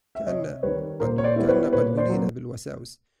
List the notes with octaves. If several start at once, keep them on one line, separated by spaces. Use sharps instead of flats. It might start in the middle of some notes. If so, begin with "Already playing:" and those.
E5
C3 C#5 D#5
D#3 G3 B4 C#5
A#2 A#4 C5
C#5
C5 D5
G3 B3 E4
B4 C#5
A#2 B4 C#5
C5 D5
F#3 A#3